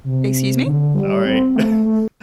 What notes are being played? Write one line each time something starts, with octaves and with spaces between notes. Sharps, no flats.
C3
D3
G3
C4
C4
A3
A3